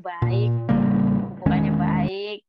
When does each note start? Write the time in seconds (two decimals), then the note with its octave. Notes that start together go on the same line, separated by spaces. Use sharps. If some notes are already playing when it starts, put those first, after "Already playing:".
0.22 A#2
0.69 A1 C#3 G3 A#3
1.46 E1 D#3 G#3 C#4